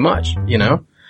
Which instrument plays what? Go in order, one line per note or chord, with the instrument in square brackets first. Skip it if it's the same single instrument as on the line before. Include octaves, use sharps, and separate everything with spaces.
[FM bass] E2
G2
B2